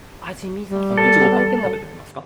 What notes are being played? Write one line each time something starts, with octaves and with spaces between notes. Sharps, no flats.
G3
A4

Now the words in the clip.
味見させていただいても。べてみますか？